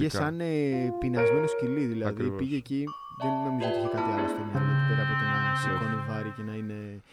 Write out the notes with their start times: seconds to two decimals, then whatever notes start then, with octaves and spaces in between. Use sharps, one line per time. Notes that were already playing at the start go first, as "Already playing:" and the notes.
0.72 F4
1.17 A#4 C#5 D7
2.87 C#6 D6
3.20 D5 E5 A5
3.60 F4 G4 B4 D5 E5 G5
3.85 D6
3.97 A#3 C4 E4 A5 B5 F6
4.17 A3 B3 D4 G#4 C5 D5
4.55 C#3 C4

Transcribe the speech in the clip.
πήγε σαν ε, πεινασμένο σκυλί. Δηλαδή Ακριβώς. πήγε εκεί, δεν νομίζω ότι είχε κάτι άλλο στο μυαλό του πέρα από το να σηκώνει βάρη και να είναι.